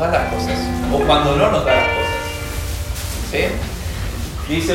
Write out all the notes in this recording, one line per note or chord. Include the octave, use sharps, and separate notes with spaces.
F3 B3 G5
D3 G#5 D#6
D4 A#4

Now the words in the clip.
da las cosas o cuando no nos da las cosas. ¿Sí? Dice